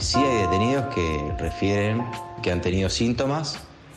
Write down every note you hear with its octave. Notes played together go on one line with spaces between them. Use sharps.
F4
A5